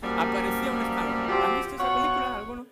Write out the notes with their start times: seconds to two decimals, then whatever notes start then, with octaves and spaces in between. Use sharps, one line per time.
0.03 F#2 F3 G3 A#3
1.29 F3 G3 C4 F#4 G4
1.79 B2 F4 C#5 F#5